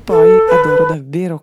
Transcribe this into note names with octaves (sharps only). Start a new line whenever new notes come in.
A4
B4
B4